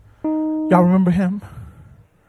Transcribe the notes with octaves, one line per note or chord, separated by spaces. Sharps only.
D#4